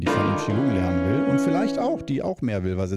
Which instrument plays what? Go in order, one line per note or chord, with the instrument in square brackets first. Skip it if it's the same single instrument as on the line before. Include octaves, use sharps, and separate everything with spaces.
[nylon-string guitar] D3 D#3 G3 [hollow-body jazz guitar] D#4 F4 B4 [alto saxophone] D5
[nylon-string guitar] E3 [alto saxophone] C#4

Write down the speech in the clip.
die von ihm Qigong lernen will und vielleicht auch, die auch mehr will, weil sie